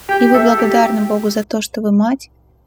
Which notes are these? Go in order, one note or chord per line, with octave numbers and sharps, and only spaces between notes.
G4 G5
A4 E5
G4